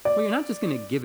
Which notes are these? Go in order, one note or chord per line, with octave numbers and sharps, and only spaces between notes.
D5